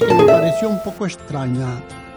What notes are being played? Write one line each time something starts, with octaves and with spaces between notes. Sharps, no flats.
A#4
A5
G#4
E5